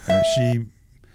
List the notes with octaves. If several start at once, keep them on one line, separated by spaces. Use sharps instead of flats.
E5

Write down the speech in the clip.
Uh, she,